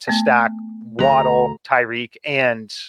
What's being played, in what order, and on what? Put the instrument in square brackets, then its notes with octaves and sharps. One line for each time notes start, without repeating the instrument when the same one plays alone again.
[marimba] A3 B3
[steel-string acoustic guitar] D2 A#5 [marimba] G#4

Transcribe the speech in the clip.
to stack Waddle, Tyreek, and